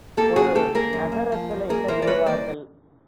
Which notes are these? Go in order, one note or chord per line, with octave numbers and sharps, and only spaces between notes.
A#3 G4 A4
C#3 F#4 G#4
A#3 G4 A4
A#3 G#4 A#4
F#2
A#3
F3
F#2
A#3 G#4 A#4
E3 A#4 C5
D5
G3 B4 C#5
A#3 C5 D5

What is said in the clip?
ஒரு நகரத்துல என்ன செய்வார்கள்?